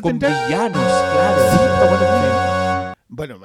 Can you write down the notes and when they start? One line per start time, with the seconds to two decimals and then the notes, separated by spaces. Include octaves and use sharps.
0.24 A#4 G5
0.73 F#2 C5 C#5 F#5